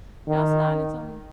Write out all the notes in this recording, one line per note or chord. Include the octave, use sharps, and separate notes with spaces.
D#3